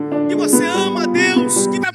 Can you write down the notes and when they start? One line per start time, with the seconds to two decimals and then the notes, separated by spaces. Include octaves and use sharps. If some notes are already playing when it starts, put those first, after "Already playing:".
Already playing: D3
0.12 D4
0.33 G#3
0.53 B3
0.74 G3
0.95 F4
1.15 C3
1.36 B3
1.56 G3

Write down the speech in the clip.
que você ama a Deus que vai